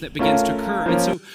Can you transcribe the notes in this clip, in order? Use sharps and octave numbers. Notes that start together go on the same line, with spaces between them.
A3 C#4 F4 A#4
F3 A#3 C#4